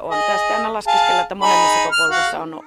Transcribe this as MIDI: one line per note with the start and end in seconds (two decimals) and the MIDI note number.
0.11 0.66 68
0.11 0.66 75
0.87 1.20 68
0.87 1.20 77
0.87 1.20 81
1.41 1.86 63
1.41 1.86 68
1.41 1.86 83
1.91 2.04 89
2.10 2.28 66
2.10 2.28 77